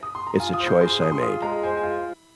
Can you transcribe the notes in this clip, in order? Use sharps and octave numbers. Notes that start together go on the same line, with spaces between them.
D#6
C6
A#5
F4 G#5
D#6
C5
C6
G#4 C6
G#4 D#6
C6
F4 D#6
G#3 A#5
C5 G#5
G#5
F4